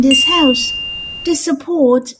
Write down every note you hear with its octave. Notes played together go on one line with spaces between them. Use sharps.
F7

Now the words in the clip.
this house, the support